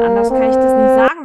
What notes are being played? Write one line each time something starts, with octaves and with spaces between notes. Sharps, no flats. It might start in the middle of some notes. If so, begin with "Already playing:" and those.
Already playing: A#3
C4